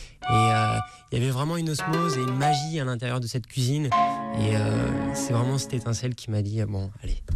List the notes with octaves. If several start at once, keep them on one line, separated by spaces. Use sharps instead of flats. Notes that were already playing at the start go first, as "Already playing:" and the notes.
F#5 D6
F#3
G4
G4
G3
F#5
A2 C#3 C#4 F5 C6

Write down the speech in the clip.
Et euh, il y avait vraiment une osmose et une magie à l'intérieur de cette cuisine. Et euh, c'est vraiment cette étincelle qui m'a dit euh, bon, allez,